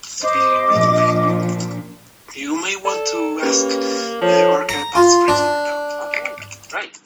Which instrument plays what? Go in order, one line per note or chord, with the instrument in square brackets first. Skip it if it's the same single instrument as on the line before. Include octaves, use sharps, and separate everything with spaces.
[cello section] C5 [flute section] D#5 D6
[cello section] A#2 F3 D4
[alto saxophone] A4 [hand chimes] D5
[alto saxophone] A#3 [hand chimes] C#4 G4 B4
[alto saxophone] F3 [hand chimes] A4 C#5 A5
[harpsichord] A#5
F4
D4